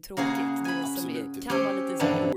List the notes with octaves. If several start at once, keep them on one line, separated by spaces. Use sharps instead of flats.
C#3 A#3 F#4 G#4
G#5 B5
C4 C#4 G4 C#5 G5
G2 A#2 D3 E3 F3